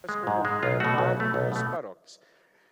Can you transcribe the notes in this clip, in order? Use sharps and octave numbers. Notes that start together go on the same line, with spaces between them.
G#3
G#2
G#3
B1 F4
B2 A3 F#4
B1
B2 A3
B1
B2 A3